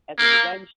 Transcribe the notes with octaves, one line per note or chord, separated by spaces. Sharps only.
A#3